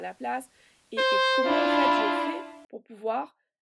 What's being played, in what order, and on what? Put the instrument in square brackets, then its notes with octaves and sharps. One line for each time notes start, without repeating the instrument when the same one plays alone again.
[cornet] C5
[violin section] D4 E4 [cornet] F4